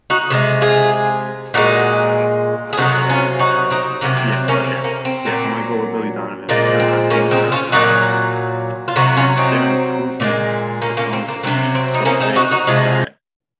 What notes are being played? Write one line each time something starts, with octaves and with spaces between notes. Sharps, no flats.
D#4 F#4
C3 D#3 G#3
F4 G#4
A#2 G#3 D#4 F#4
G#4
C3 D#3 F#3 D#4 F#4
C#4 F4
D#4 F#4
C4 D#4
C3 F#3 A#3 C#4
C4
C4
A#3 C#4
C4
A#3 C#4
C4
A#2 F#3
A#2 F3 G#3 A#3
C4
A#3 C#4
C4 D#4
C#4 F4
A#2 F#3 D#4 F#4
F4
C3 F#3 D#4 F#4
C#4 F4
C4 D#4
A#2 F3 G#3
A#3 C#4
A#3 C#4
C4
A#3
C3 F#3 C4
C4
D#4
A#3 C#4
C4 D#4
D#4 F#4
D#4 F#4
C3 F3 G#3 F4 G#4